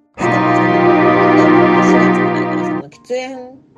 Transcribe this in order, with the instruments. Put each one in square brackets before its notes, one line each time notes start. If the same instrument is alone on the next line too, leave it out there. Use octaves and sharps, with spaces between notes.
[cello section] B2 F#3 D#4 F4 G4